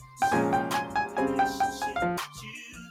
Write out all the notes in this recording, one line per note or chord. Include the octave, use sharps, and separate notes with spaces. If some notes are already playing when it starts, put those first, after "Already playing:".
G5
A#2 F3 G#3 C#4 G#5
G5
G#5
G#5
C#3 G3 C4 G#5
G5
G5
G#5
F5
F3